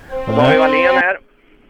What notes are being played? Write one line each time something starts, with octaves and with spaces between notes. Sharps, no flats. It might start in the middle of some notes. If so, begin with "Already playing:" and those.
C4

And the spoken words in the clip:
Och så har vi Wallén här.